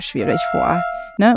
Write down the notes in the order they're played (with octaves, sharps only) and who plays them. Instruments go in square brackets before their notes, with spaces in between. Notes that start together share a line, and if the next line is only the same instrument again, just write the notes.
[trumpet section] E5 F5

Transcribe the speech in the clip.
schwierig vor. Ne?